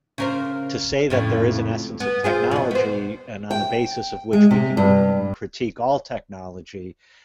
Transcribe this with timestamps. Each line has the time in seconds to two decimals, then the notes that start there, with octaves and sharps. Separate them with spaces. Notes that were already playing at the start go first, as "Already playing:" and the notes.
0.18 C#3 A#4 C5
1.10 F2 A2 C#3
2.00 B3
2.24 C4 F4 G#4
2.51 E2 B2
2.71 B3 C5
3.51 G5
4.33 G#3
4.51 C3
4.77 G2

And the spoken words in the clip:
to say that there is an essence of technology and on the basis of which we can critique all technology,